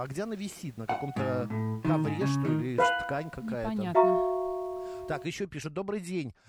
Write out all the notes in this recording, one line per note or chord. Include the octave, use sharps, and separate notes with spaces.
F#5
G#2
A2
D#3
G#2
C#3
D#3
B4 F5
F#4 E5 F5 A#5 C#6